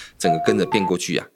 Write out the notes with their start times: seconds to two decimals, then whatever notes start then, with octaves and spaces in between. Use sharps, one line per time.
0.24 F5
0.47 F#4
0.72 A5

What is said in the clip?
整个跟着变过去呀。